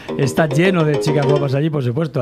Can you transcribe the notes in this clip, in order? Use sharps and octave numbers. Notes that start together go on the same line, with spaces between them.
D#2
D#2
D#3
F2
F2
D#3
G#2 G#3
G3 A#3
G3 A#3
G4
F4